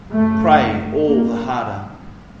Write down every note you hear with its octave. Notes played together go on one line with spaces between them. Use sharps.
F#2 C#3 A3
A#3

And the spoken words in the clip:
Pray all the harder.